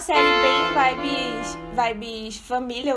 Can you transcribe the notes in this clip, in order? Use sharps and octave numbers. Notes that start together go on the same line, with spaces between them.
F2 F4 A4
E3
E3 D4 F4
E3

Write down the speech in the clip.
série bem vibes, vibes família